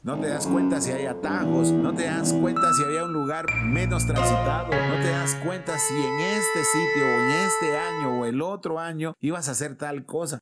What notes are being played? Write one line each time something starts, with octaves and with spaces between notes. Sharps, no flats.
G#1
F2
F#2
F2
G2
E2
G#1
C2
E2
E6
A#1 D7
F4 C5 D#5
C#3 C#4 C#5 G#5 B6
A4 B5